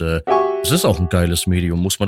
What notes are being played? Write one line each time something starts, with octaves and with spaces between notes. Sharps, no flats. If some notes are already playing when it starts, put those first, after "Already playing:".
F#4 G4 E5 G#5 C#6